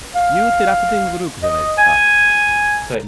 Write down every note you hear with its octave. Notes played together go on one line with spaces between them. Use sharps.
F5
D#5
G#5